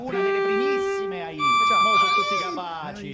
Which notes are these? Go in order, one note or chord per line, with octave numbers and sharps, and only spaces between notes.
G4
D6